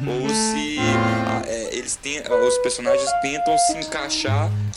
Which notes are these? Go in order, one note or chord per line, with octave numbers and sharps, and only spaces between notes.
A3
E2 A2 C4 F4
B4
C#5
F5
D#4
G#2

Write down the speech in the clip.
Ou se ah, é, eles tem, ah, os personagens tentam se encaixar